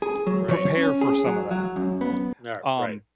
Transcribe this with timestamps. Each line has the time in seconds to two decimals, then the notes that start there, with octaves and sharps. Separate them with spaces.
0.02 G#4
0.27 F#3
0.51 C#5
0.77 C#4
1.01 G#4
1.26 F#3
1.51 F#3
1.76 F#2
2.01 B3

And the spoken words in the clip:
right. Prepare for some of that. Um, right.